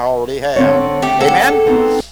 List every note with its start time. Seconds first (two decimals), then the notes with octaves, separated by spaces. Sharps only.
0.56 D3 C4 C#5
1.02 A3 G4
1.21 G#4 A4 F#5
1.66 B3 C4 D#4